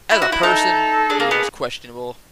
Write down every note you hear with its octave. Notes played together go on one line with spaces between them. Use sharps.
E4
F#4
E4
D#4 A4
D4 G#4
A#3
B3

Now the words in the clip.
as a person, you know, it's questionable.